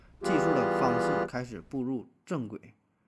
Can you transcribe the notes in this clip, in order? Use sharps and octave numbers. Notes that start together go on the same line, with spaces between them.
E3 G3 B3 F4 G4 G#4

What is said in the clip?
计数的方式开始步入正轨